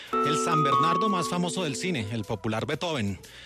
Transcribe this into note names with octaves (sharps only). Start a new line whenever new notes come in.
B3 F#4 A4 E6
D#6
C#6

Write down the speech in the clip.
el San Bernardo más famoso del cine, el popular Beethoven.